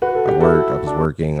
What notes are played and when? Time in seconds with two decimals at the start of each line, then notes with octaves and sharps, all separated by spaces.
0.02 F#4 B4
0.15 A4
0.28 G4
0.40 E4 F#4 A4
0.87 D4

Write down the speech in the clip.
I worked. I was working.